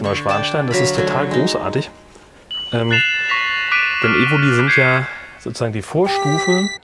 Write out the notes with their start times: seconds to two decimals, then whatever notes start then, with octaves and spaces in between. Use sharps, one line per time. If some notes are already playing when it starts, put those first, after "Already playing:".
0.04 D3 C#6
0.29 D5 G5 A5
0.71 D3 F#3 F5 B5
0.97 D3 F#3 A3
1.31 G#3 D#4
2.51 F#7
2.91 F#6 A6 C7 E7 F7
3.29 C#6 A#6 B6 F7
3.72 D6 F#6 B6 D7 D#7
4.04 F6
4.67 G6 G#6 C7 C#7
6.06 G4 G5 B6